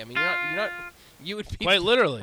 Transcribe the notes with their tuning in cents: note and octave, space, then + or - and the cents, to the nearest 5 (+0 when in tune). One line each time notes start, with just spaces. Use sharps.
F4 +5